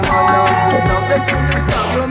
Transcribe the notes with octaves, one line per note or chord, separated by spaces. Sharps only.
D2 G#2 F#3 F#4 F#5 G#5 C#6 B6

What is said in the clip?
man has the dog. Then who the dog you